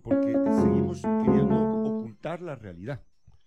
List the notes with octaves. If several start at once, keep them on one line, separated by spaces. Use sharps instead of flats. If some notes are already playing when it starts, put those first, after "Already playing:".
C#4
C#4
A3
F#2 C#3 F3 G#3
A3
A3
D2 C#3 F#3 G#3
A3
A3